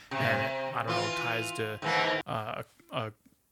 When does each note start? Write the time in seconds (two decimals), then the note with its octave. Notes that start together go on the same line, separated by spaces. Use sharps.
0.11 C3
0.87 E3 F4
1.82 G#2 E3 A#3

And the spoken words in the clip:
and it I don't know ties to uh, a, a